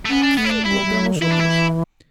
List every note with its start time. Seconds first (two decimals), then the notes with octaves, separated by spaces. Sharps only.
0.05 A3
0.09 B3 C#4
0.23 D4
0.38 A3 B3
0.45 E4
0.51 D4
0.66 G3 E4
0.86 G3
0.93 F#3
1.16 D3
1.21 E3 E4
1.31 D4
1.40 E4